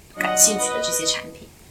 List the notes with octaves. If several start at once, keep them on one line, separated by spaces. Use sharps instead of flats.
F#3 D4 F4 D#5 F#5
B4 D#5